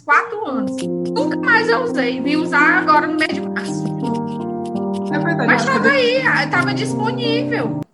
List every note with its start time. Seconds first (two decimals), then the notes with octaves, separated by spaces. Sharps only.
0.11 A#4
0.47 C4
0.82 F3
1.18 D#4
1.53 A#4
1.89 C4
2.24 F3
2.60 D#4
2.96 F4
3.32 G3
3.68 D#3
4.03 A#3
4.39 F4
4.75 G3
5.11 D#3
5.46 A#3
5.81 D4
6.17 D#3
6.53 C3
6.88 A#3
7.24 D4
7.60 D#3